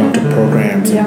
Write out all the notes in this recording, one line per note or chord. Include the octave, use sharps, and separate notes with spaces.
C#4
A#3
D3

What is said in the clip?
onto programs yeah.